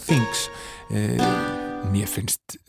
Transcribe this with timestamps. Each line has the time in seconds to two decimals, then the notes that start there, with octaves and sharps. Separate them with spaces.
0.09 A#4 C#5 A#5
1.19 B3 D4 G4